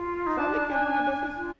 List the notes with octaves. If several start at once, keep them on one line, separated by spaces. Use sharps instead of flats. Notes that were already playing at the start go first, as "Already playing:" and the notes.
Already playing: F4
D#4
D4 A5
D4 G#5
D4
D4
F4